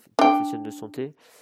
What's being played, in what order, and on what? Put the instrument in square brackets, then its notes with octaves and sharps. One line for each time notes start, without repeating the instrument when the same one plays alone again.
[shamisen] D4 G5